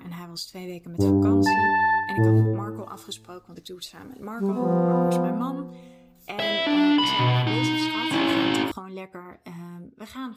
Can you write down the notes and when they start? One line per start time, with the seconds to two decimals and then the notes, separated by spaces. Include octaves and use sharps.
0.98 G2
1.46 A5
2.17 A2
4.39 G3
4.54 F3 B3
6.40 E4 E5
6.67 D4
6.98 C2 B5
7.19 B2
7.47 D#4
8.12 C#4 E4